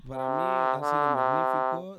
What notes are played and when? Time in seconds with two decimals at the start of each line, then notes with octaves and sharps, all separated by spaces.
0.14 C3
0.81 D3
1.15 C3